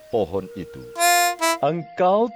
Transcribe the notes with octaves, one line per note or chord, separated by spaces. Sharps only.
F4
E4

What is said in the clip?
pohon itu, Engkau